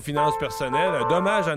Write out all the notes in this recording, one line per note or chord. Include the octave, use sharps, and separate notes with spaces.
A4 C5
A4 C5
B4 D5
A4 C5
D5 F5
D5 F5